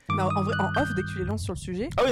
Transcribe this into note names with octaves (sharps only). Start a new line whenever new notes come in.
G2 D#3 G3 D6
D#6
F#6
G6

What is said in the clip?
Mais en vrai, en off, dès que tu les lances sur le sujet, Ah oui,